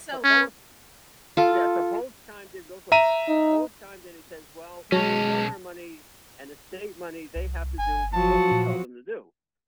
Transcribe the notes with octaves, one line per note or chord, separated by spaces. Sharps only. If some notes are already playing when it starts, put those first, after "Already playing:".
C#4
F4 A4
E5 A#5 D#7
D#4
B1 F#3 G#3 C#4 A5
C2
G1 G#5
F3 F#3 F#4 A5
A#2